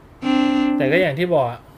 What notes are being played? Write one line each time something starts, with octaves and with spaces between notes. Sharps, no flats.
C4 D4